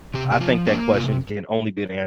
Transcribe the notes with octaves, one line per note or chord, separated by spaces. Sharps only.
C3 G4
G4
F3 F4
A#3 D4
C3 F4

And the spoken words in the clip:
I think that question can only be,